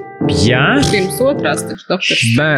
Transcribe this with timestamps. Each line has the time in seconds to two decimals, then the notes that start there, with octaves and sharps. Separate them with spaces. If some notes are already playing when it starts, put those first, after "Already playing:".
Already playing: G4
0.20 E2 D3 F3 A3
0.76 G4
1.32 A2 F3 A3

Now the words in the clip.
Jā, Pirms otrās, taču doktors Bam.